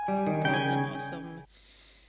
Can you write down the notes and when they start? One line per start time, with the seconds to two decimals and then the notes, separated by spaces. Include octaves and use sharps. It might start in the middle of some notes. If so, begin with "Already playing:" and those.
Already playing: G#5
0.08 G3
0.27 D#3
0.44 C#3 G5
0.54 G#5